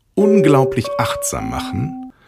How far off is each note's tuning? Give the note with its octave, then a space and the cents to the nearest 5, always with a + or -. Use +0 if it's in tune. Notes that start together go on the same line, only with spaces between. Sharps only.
G4 +0 C#5 +0
D5 -45 C#6 +15
C4 -25 G5 -35